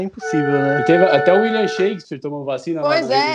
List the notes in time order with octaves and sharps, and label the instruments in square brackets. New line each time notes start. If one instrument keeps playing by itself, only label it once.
[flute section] A4 F#6 [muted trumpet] F#5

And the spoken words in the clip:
É impossível, né? E teve até o William Shakespeare tomou vacina pois lá no é.